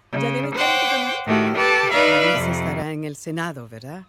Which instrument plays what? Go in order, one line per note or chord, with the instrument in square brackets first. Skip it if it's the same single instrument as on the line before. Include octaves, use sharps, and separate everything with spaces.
[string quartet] C#3
C5 C#5 F#5 G5 D6
A2 D#3 A3 F#4 G4
G4 A4 B4 A5 D6
D#4 B4 D5 E5 F5 B5
F2 C3